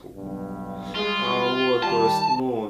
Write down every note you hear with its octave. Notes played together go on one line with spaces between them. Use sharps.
B1 G2
G3 G#3 F4
D#3 G3 G4 A5